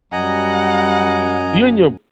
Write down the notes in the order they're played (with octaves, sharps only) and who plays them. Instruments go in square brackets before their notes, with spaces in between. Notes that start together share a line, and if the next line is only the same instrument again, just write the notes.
[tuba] F#2 [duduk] G3 [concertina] D#5 G#5 A#5 [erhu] F#5